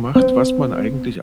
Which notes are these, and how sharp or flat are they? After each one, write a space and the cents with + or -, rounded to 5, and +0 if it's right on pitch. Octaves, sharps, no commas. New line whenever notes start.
C4 -30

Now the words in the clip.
macht, was man eigentlich